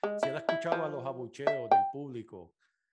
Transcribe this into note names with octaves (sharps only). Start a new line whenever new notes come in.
G#3
E4
E4
F3
E5
G5